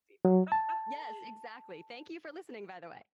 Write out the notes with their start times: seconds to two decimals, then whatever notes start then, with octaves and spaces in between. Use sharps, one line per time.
0.25 F#3
0.52 A5